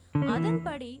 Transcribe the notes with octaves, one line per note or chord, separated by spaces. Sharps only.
D3
C#4
A#3
E3